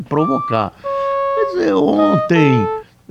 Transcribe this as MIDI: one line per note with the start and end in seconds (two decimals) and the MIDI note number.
0.19 0.62 86
0.85 1.53 73
1.98 2.26 75
2.35 2.79 69